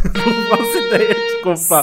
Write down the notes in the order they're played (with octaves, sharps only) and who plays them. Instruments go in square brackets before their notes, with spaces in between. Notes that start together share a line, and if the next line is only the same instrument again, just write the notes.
[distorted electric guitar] A#4 A#5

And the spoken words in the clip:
Não faço ideia de como fala.